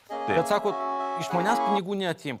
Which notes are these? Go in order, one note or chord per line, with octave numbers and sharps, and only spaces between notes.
A#3 C#4 G#4 D#5
D#5
E5
C#4 F#4
E5
A#3 C#4 E4 G#4 F#5
A#5
B5
C#6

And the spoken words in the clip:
Taip. Bet sakot, iš manęs pinigų neatim.